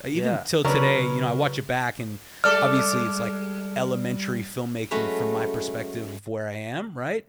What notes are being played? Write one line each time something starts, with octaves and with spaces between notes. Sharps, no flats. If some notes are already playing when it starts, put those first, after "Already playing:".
C#3 F#3 C#4 D4 A#4 B4
G3 G#3 A4 D5 F6
F#3 G#3 A3 C#4 B4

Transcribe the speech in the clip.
Uh, even Yeah. till today, you know, I watch it back, and obviously it's like elementary filmmaking from my perspective of where I am, right?